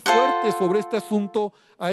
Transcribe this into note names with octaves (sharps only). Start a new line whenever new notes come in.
F4 A4 C5 F#5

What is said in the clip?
fuerte sobre este asunto a